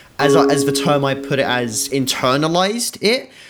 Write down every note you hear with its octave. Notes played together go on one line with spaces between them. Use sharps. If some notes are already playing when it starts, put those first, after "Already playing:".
C#4 G#4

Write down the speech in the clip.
as I, as the term I put it as internalized it.